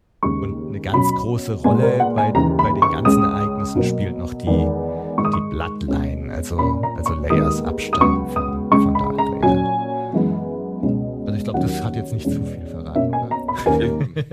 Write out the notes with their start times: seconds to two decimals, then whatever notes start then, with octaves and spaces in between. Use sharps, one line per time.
0.23 D#2 C#3 G#3 C#6
0.93 B2 F#3 C#4 B5
1.64 A#2 G#3 B3 G#5
1.82 A#4
2.00 F#5
2.18 G#5
2.35 D#2 C#3 E3 A#5
2.59 B5
2.82 C#6
3.05 C#2 C#3 G#3 C#4 D#6
3.76 B2 F#3 A#3
4.47 E2 D#3 G#3 B3
5.18 G#2 D#3 G#3 C#6
5.25 D#6
5.33 C#6
5.88 B2 G#3 C#4
6.59 A#2 A#3 C#4 B5
6.83 A#5
7.06 C#6
7.30 D#2 D#3 G#3 B3 D#6
7.93 D#6
8.01 C#2 C#3 F#3 B3 C#6
8.36 D#6
8.71 C#2 C#3 G#3 C#6
8.95 B5
9.18 A#5
9.43 A#2 F#3 C#4 G#5
10.13 F#2 E3 G#3 B3
10.83 C#2 B2 G#3 C#4
11.54 D#2 D#3 F#3 C#4 F#5
12.25 E2 B2 G#3 C#4
12.95 B2 A#3 C#4 E5
13.13 G#5
13.31 A#5
13.48 B5
13.66 D#2 D#3 A#3 C#4 G#5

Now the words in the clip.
Und eine ganz große Rolle bei, bei den ganzen Ereignissen spielt noch die, die Bloodline, also, also Leias Abstammung von, von Darth Vader. Also ich glaube, das hat jetzt nicht zu viel verraten, oder?